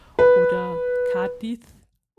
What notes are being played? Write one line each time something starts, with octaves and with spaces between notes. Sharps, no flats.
B4